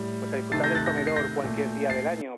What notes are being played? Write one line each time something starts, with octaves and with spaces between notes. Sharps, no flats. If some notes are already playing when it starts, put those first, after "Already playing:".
Already playing: A2 G3
C3 D#3 A3 A6 C7
G6 A#6
F#6 A6
G6 A#6
A#6
C7
G6 A#6
A#2 A3
A6 C7